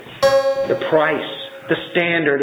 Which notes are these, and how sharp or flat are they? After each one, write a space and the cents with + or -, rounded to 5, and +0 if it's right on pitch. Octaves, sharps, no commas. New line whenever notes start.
C#4 -45 C#5 -20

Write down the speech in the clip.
The price the standard.